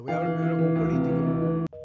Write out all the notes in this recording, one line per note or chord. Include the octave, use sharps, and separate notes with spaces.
E3 F5
E3
E3
E3
D2
C3
E3
D2
E3